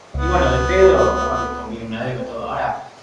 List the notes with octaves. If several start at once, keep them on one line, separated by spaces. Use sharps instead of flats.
C#2 B3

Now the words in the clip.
Y bueno, de pedo, capaz que comí una demo y todo. Ahora, ¿qué